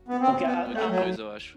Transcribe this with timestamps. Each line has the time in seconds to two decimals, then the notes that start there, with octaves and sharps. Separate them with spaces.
0.08 B3
0.21 C4
0.45 B3
0.74 A3
0.90 F#3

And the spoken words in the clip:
porque a, a, depois, eu acho.